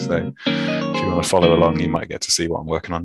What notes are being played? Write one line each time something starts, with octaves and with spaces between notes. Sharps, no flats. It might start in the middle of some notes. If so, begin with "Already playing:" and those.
Already playing: C#2 C3 F#3 A#3
F#2 D#3 A#3 C#4
D#5
C#5
G#4 C5
F2 D#3 A#3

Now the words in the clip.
So if you want to follow along, you might get to see what I'm working on